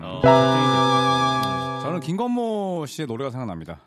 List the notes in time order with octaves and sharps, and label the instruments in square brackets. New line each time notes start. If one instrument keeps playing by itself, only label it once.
[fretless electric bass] C3 [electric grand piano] B4 E5 A#5 [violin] G#5 D6